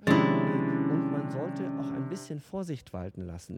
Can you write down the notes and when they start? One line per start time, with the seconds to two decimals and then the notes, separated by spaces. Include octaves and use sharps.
0.07 C3 D#3 F3 G#3 C#4 D4 E4 A6